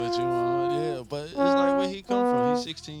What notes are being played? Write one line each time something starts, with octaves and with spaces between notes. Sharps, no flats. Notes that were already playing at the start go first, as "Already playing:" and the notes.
Already playing: F4
C#4
B3